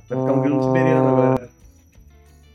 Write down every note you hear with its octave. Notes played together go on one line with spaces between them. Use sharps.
C3
C3